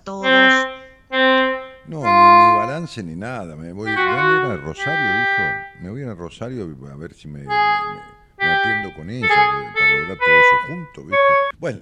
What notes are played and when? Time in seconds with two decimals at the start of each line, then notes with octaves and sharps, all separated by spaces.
0.22 C4
1.13 C4
2.04 F4
3.86 G4
3.96 F#4
4.06 F4
4.16 F#4
4.77 G4
7.49 G#4
8.40 G4
9.23 A4
9.30 G#4
9.76 A4
10.21 B4
11.12 C#5